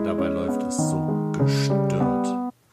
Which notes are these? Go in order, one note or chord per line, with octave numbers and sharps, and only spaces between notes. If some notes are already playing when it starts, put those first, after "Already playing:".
Already playing: G#3 E4
C#4
B3
D#3
G#3
C#3
G3
B3